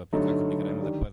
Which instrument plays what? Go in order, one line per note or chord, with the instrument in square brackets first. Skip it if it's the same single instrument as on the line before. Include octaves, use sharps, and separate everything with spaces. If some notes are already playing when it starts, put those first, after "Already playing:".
[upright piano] G2 D3 F#3 A3 D#4
D#3 G3 D4